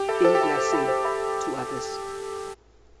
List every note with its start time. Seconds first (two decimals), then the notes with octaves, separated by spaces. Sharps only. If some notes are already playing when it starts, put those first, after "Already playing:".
Already playing: G4
0.09 A4 E5 B5
0.24 A4 C5
0.35 G4
0.41 E5 B5
0.57 C5
0.72 E5 B5
0.88 C5
1.05 E5 B5